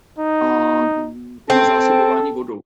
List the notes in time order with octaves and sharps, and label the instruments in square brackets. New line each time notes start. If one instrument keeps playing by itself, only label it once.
[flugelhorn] D#4
[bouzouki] C4 [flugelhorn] A4